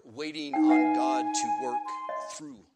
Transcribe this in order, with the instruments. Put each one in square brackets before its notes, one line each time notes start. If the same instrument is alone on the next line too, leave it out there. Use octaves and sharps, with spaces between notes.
[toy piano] D#4 G5
[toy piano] B4 E5 F#5 [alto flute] G#5
[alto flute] C6
[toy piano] D#5